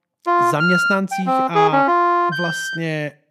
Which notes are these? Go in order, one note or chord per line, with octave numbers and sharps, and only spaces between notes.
F4
F6
G5
C4
G#4
C#4
F4
G6